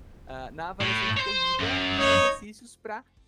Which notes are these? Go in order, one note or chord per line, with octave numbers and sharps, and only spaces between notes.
A2
C5 C#5
F#2
D#4 C#5